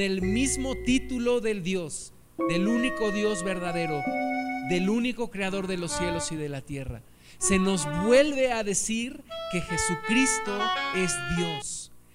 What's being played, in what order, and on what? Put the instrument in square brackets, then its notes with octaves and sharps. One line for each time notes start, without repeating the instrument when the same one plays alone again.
[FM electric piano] A1 F#4 B6 C7
E4 C5 C#6
[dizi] D#5
F#5
[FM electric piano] C4 D5
[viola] D#3
D4
[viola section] F#4
D4
[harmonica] E5
A4
A4
B3
F#4
C#4
F4
G#4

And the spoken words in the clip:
el mismo título del Dios, del único Dios verdadero, del único creador de los cielos y de la tierra. Se nos vuelve a decir que Jesucristo es Dios,